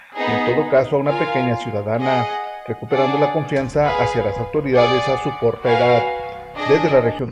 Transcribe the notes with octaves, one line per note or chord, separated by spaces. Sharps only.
B3 D#4 G#4
F4 A#4 F5 G#5
G#4 D#5 F#5
D4 G#4 D5 F#5
G#4 B4 F5 G#5
G#4 D5 F#5
F#4 B4 F5 G#5
D4 G#4 D#5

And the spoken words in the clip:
y en todo caso a una pequeña ciudadana, recuperando la confianza hacia las autoridades a su corta edad. Desde la región